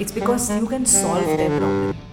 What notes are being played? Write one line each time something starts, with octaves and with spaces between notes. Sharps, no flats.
G3
G#3
G#3
G3
F3
D#3
D#3
D3
G2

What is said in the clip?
It's because you can solve their problem,